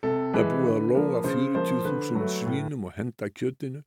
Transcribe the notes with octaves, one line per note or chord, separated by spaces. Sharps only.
C3 A4
E3 G#3 B4
D3
F3 A#3
C#3 C5
F3 A#3 C5
D3 B4
F#3 A3
A2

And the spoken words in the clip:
Það búið að lóa 40.000 svínum og henda kjötinu.